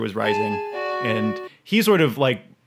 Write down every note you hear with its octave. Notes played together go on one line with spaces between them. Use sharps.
G#4 A5
F#4 D5